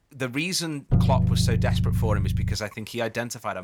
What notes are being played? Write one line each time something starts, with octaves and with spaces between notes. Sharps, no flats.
D1 G2 B2 F3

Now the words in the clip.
the reason Klopp was so desperate for him is because I think he identified a